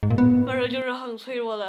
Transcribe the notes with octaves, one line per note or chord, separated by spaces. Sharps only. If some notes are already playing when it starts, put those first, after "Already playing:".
G#2
A#2
B3